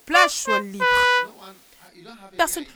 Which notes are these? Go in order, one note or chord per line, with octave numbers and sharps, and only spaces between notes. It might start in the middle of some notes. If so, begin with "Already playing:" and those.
D5
C5
B4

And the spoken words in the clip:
plage soit libre? Personne,